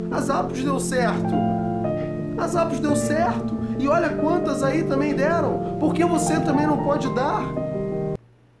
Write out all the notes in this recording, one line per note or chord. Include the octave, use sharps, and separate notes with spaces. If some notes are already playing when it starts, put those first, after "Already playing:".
Already playing: F3 A3
C3
C3
A3
F3
A3
F3
A2
G5
A2 F5
A3
F5
F3
D3 D#5
A3
D3
A3
D3
A3
A#2 D5
A3
A#2
A3
A#2
A3
D3 D#5
G3
D#5
D3
G3 D#5
D3
G3
A3
F3
A2
A2 F5
A3
F3
A3 F5
D#3
G5
C3
C3 A5
A3
A#5
D#3
G3 C6
D#3
C6
C3
C3 D#5
G3
D#3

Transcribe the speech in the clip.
As Apos deu certo. As Apos deu certo. E olha quantas aí também deram. Por que você também não pode dar?